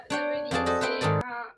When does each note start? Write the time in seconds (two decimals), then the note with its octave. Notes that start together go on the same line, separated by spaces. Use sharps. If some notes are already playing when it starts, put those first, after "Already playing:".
0.10 D4 C#5 G5
0.51 F2 F3 F#4 G#4 D5 A5
0.66 F#4 A4 C5 D#5
0.81 B4 C5 E5 G5
1.01 G#2 D#3 G#4 A4 D5